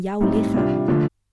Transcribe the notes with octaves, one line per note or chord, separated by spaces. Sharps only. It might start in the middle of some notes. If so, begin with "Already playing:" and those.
A2 G3 C4 D#4
C3 G3 D4 F4
D3 F3 A3 D4 F4